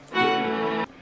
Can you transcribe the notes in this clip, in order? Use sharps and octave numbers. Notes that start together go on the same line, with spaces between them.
E3 A3 C#4 F#4 F#5